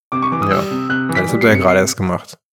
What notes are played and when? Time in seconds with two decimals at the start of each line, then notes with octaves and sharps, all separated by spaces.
0.12 C3 D6
0.22 C#6
0.32 E3 D6
0.42 D#6
0.51 G3 E6
0.71 C3
0.89 C3 F#6
1.09 E3
1.15 B6
1.29 G3
1.41 C7
1.48 C3
1.55 C#7
1.67 C3 C7